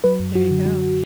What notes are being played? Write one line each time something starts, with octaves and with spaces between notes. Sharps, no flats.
F#3 B4
F#2
F#2 F#4
D3
F#3 F#4